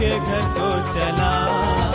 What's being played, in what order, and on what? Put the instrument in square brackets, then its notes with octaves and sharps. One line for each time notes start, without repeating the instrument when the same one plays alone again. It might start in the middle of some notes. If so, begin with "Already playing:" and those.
Already playing: [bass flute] D3
[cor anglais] F4
F#4
[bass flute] D3
[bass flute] C#3 [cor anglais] G4
[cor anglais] F#4
G4
A4
A#4
A#4